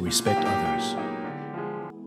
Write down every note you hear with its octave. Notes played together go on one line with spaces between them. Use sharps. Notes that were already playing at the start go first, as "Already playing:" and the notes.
A#2
G4 G5
F#3 A#3 D#4
G4 G5
A#2 G4 G5
F#3 A#3 D#4
D3
F3 G#3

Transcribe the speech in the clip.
respect others.